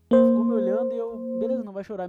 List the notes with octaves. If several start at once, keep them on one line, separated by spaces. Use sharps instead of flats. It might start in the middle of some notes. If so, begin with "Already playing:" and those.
A#3 C5